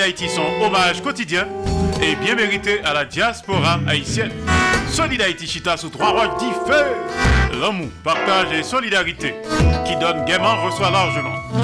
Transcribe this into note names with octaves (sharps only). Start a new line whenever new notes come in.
F3 F#3 A4 B4
G#3 G4
G2 C#3 E3
G2 A#2 D3
D#3 A3
D1 A1 E2 A2
E3 A3 F4 F#4
G#2 B2 F4 C#5 E5
A3 A4
B3 E4 E5
A2 C#5 G5 A5 B5
G2 C3 C#6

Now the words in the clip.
Haïti, son hommage quotidien et bien mérité à la diaspora haïtienne. Solid Haïti Chita sous trois roches dit feu. L'amour, partage et solidarité qui donne gaiement reçoit largement.